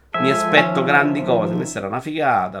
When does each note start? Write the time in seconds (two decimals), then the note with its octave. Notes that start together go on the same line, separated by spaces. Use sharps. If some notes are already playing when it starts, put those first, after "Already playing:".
0.14 F3 G#3 A4 E5 G#5
0.57 D#3 C#4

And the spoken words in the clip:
Mi aspetto grandi cose. Questa era una figata.